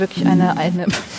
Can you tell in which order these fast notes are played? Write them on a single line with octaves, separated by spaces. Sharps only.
F3 C#4 A3 E3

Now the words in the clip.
wirklich eine, eine